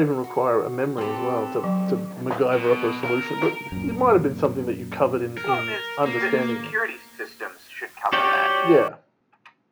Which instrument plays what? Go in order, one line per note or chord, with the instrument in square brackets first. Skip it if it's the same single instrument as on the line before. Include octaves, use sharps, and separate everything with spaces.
[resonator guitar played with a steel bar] F#4
[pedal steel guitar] C4 A4 [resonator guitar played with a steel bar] G4 B4
[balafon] F#3
[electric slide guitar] B2
A#4
[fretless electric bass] F#2 A#2
[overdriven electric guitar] A#4
A#3
[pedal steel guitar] F#4 G4 C#5 D5 G5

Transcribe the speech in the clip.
even require a memory as well to, to MacGyver up a solution, but it might have been something that you covered in, Well, in there's- understanding. The security systems should cover that. Yeah.